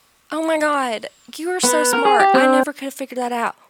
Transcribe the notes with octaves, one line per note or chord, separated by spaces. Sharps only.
B3
A#4
G#4
G4
C4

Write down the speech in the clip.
oh my God, you are so smart. I never could have figured that out.